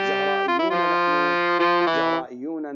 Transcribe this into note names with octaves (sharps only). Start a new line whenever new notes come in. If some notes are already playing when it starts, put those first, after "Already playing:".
Already playing: G3 G4
F4
E4
F3 F4
F3 F4
F4
E3 E4